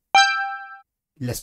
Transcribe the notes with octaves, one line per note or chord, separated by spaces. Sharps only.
G5 E6 G6